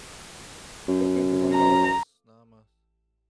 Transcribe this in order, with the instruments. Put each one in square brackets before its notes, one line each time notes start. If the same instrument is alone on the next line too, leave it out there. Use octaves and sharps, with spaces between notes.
[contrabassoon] F#2
[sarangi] A#5